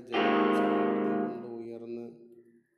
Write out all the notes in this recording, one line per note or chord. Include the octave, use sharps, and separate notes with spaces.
D#3 G#3 A#3 C4 F4 G4